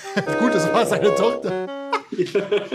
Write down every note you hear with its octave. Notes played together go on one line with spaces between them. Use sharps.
G4
C#2 D#4
C#5
F#3
C#4